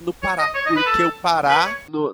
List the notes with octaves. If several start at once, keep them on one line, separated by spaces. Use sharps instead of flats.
C#5
D#5
C#5
D#5
B4
A4
B4
C#5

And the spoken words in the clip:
no Pará. Porque o Pará, no-